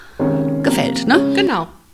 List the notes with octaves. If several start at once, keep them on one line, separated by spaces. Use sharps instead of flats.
C3 D#3 G#3 C#4
C3 F3 A#3
C#3 G#3 C#4